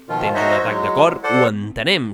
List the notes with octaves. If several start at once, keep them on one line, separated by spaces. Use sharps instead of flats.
B2 D#3 F3 F4
D#4 F#4 C5 C#5 D#5 E5
F#3 G#3
A4 C5 D5 F#5